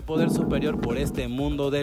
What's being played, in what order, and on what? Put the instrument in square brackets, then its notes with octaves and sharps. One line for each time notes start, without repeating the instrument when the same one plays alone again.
[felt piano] D3 E3 G3 G#3 A#3 B3